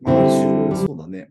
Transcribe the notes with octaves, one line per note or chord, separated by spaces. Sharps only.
D3 G3 C4 E4
D3 G3